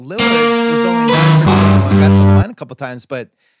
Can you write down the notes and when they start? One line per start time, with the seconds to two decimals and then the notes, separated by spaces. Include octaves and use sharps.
0.19 A#3
1.10 D#3 B4
1.46 G2 F#4
1.91 G2